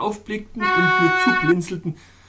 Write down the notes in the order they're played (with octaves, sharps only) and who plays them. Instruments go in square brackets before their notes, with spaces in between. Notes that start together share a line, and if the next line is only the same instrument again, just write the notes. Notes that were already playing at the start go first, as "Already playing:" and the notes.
[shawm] F#4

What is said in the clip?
aufblickten und mir zublinzelten,